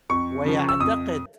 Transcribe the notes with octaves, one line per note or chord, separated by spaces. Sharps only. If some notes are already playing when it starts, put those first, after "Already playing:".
F2 C#6
C#3 F3
E6
F2 D#6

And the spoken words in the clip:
ويعتقد